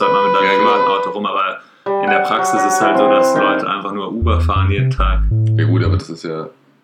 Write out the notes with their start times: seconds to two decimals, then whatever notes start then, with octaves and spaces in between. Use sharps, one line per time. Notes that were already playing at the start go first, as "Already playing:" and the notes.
0.02 B4
1.86 G3
2.07 F#5
2.38 F#3
2.56 F#3
2.81 E3
2.94 C4
3.36 D#3
4.22 E2
4.56 F#2
4.78 C3
4.98 G#1
5.31 A2
5.85 F#2